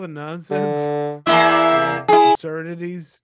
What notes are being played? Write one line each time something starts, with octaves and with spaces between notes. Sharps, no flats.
D3
E2 A#3 E4 E5
E4 G#4